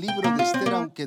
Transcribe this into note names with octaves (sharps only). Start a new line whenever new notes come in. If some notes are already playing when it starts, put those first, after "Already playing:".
G5
A#3
F4
C4
A#3